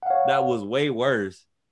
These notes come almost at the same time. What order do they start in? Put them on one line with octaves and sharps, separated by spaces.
F#5 F5 C#5